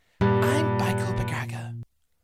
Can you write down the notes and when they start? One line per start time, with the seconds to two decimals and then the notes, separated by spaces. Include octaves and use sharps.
0.21 G2 A#2 G3